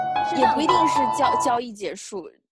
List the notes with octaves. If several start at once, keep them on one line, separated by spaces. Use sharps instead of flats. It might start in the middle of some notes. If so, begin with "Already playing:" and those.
Already playing: F#5
G#5
A5
B5
A5
B5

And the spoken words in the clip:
是这也不一定是交交易结束，